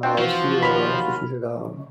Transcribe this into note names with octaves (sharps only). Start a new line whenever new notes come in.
C4 D4 F4 F#4 F#5 G5
E3 F3
D#2 B5 F6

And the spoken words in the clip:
aura aussi euh, ce sujet-là,